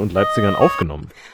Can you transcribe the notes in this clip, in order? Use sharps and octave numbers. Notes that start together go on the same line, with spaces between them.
D#5
C#5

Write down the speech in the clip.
und Leipzigern aufgenommen?